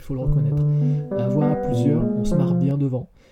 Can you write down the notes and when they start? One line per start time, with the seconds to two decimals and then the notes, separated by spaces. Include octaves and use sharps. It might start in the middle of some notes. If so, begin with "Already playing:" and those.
0.22 D3
0.52 D3
0.81 B3
1.11 G3
1.41 B3
1.72 A#2
2.01 G#3
2.31 F3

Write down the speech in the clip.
il faut le reconnaître. À voir à plusieurs, on se marre bien devant.